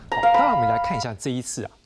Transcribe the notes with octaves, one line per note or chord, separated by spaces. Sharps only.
A#5
F5
B5